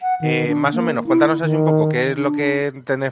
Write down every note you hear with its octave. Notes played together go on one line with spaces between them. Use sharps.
F#5
D#3
D4
A#3
E4
D#3
D4